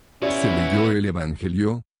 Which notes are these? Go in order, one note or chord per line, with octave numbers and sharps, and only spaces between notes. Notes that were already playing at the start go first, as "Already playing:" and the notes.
A#2 B3 C#4 E4 G4 D5 E5